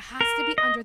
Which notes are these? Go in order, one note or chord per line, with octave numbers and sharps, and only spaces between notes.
A#4
D#5